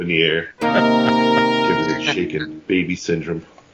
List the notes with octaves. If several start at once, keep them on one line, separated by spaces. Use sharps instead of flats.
D#2 C3 A#3 D#4 A#4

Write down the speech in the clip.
in the air. Giving it shaking baby syndrome.